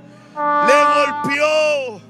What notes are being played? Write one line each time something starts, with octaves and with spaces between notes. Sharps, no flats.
D4